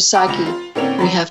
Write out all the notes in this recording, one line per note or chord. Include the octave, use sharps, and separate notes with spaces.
F#5 G5 A#5 B5 D6 E6
F1 C#2 F7
F4
A2 D3 A#3 C4 C#4 F7
E2 F#3 B5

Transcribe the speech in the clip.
psyche, we have